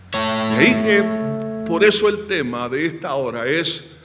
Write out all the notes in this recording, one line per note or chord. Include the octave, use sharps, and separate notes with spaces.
A3 C#5